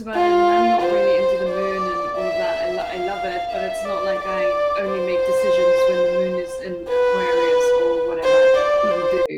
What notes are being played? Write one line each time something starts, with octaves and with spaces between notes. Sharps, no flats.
F4
C5
D5
E5
F5
E5
D5
D5
C5
B4
C5
D5
C5